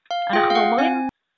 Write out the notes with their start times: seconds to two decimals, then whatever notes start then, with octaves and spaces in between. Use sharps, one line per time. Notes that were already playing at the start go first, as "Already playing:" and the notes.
0.11 F5
0.33 F4 G#4 G5
0.50 F5
0.55 F#5
0.78 C4 G#5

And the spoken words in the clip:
אנחנו אומרים